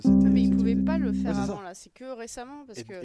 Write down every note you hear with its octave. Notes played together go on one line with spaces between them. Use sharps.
C#2 G3 C4